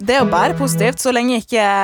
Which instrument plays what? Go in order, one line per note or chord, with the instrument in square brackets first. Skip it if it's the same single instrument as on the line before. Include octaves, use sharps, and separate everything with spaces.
[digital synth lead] E3 [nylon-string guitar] G#3